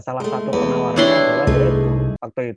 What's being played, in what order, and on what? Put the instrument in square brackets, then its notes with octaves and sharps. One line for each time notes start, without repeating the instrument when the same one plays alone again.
[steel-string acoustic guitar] G#3 A3
[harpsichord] E2
[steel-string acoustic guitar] G3 C#5 [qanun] D4 E4 C6
[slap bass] C2 [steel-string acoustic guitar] A3 D#4 G#4